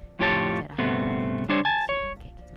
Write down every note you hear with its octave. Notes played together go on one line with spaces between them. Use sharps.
F2 A2 F4 G4 C#5 A5
G2 B2 A3 B3 C4
G3 D4 C5 C#5
G#5 A5
C#5